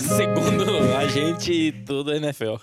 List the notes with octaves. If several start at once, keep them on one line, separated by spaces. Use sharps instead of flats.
A#2 G3 G#4 C5 D#5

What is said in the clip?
Segundo a gente e tudo a NFL.